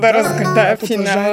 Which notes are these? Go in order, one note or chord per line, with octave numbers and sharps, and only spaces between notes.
D2 F4
F#4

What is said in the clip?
да разгадае да, финала.